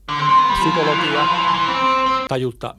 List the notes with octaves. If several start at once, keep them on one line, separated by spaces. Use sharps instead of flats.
D3
C4
C4
B3
G3
F3
E3
F3
E3
F3
E3
F3
E3
F3
E3
F3
E3
C4
C4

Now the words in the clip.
psykologia– tajuta